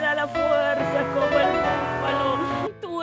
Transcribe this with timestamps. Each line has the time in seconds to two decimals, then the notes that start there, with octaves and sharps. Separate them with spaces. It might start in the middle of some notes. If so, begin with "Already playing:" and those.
Already playing: A#2
0.35 E4 E5
0.78 F#2 C#3 E3
1.21 D4 D5
1.32 E4 E5
1.42 F#4 F#5
1.54 E4 E5
1.64 E2 B2 D4 D5
2.07 C#4 C#5
2.50 A#2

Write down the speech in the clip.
da la fuerza como el búfalo. Tú